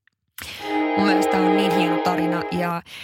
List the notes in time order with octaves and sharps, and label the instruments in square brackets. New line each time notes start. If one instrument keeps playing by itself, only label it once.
[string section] D#4 E4 G#4 A#4 C5 G5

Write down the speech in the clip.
Mun mielestä tämä on niin hieno tarina ja